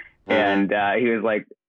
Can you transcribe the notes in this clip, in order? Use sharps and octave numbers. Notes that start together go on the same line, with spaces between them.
G2
G2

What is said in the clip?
And uh, he was like,